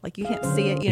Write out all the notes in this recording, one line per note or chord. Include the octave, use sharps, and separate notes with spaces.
G#4 F5
D3 F#3 C#4 C5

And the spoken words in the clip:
Like, you can't see it. You